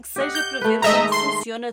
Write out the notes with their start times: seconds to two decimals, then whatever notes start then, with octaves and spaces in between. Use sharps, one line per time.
0.16 G4 D#5 F#5
0.35 G6
0.61 A3 B4
0.82 D#3 G#3 A3 D#5 E5 A#5
1.12 C6